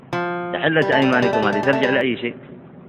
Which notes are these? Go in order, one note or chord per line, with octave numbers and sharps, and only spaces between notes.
F3
G3
A3
G3
A3
G3
A3
G3
A3
G3
A3
G3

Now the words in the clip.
تحلة أيمانكم هذه ترجع لأي شيء؟